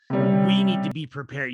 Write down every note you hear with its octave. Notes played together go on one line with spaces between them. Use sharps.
C3 G3 C#4